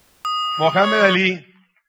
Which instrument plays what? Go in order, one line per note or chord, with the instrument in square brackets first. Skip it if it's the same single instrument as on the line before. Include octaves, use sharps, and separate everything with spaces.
[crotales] D#6
[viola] C#5